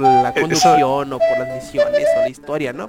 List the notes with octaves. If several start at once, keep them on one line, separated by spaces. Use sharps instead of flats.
G5
F#5
E5
D5
D5
D5
E5